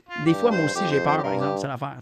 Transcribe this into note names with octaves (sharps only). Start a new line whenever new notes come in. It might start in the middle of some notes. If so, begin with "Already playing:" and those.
F4
G2 G4
C5
F2 G4
C5
C5
G4
G2 A#4
G4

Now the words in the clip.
Des fois, moi aussi, j'ai peur, par exemple, c'est l'affaire.